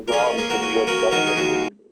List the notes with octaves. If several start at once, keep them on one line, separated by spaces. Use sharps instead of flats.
A#4
C#4 F4 G#4
A#3 G#4
F#4 A#4
C#4
C#4 F#4 A#4
D#3 F#4 A#4
G#4
D#2 F#4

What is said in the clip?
ground from the U.S. government, and